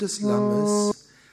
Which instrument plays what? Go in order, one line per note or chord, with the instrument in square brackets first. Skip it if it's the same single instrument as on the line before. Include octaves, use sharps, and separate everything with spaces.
[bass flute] G#3